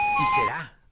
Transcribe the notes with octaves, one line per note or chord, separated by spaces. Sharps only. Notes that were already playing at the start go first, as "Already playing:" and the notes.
Already playing: G#5
C#6
C6
G#5